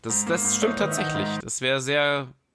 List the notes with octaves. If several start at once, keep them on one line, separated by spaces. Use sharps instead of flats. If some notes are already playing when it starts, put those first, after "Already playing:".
G#2
A#3
G#2
D#4 C#5 E5
D#3 B4 D#5
E5
D#3 D#5 F#5
G#2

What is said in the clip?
Das, das stimmt tatsächlich. Das wäre sehr